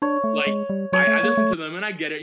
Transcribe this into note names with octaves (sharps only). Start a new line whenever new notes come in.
D4 C#5
A3
G#3
G3
F#3 C#5
A3
A#3
A3